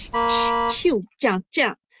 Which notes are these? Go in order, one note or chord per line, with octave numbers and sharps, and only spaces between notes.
A#3 B5